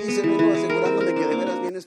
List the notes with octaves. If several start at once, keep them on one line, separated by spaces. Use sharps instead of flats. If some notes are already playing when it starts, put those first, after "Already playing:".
Already playing: G#3
B3
E3
E3
G#3
A#4
C4
A#4
D4
A#3
F#4